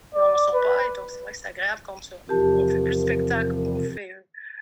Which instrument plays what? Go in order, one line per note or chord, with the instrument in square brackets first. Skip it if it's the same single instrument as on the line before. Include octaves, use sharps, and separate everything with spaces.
[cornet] D5
B4
[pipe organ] E2 C3 F3 [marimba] G4 A5 [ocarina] A#4